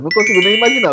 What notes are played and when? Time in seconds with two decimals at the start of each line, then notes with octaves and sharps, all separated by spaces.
0.11 B6
0.20 C#7
0.27 D7
0.35 F7
0.42 F#7
0.54 F7
0.66 C#7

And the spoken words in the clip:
não consigo nem imaginar.